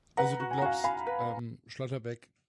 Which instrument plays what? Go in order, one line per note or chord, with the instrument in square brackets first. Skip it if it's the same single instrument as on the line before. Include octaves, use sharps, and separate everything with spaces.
[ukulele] B4 [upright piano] F#5 A#5
[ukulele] F#4
[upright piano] G#5
A#5
[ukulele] F#4 [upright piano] F5 G#5
[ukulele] F5 [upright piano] G#5 B5
[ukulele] B4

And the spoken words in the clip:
also du glaubst, ähm, Schlotterbeck